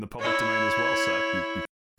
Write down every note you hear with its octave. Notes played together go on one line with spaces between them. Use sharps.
E4 C#5